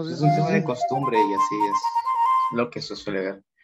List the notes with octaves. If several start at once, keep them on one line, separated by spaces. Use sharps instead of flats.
F5
D#5
F5
G5
C6
A#5
C6
A#5
C6
A#5
A#5
C6
A#5
C6